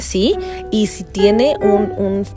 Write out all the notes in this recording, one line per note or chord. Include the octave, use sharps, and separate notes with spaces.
F#4
G#4
G4
F#4